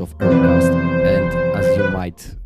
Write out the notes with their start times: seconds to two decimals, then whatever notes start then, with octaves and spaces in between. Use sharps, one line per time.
0.21 F2 C3 E3 G3 B3 C5
0.32 B4
0.43 C5
1.78 B4